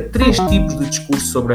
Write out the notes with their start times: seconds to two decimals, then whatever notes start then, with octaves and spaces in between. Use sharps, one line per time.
0.22 C4
0.30 A#2
0.38 F#3
0.47 D#3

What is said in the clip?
três tipos de discurso sobre